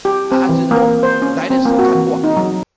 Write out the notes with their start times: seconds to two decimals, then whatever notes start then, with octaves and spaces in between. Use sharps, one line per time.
0.05 G4
0.32 C4
0.49 E3
0.71 A#3
1.03 C5
1.22 C#4
1.50 C4
1.65 A#3
1.79 F#4
1.95 E3
2.24 D#4
2.36 F#3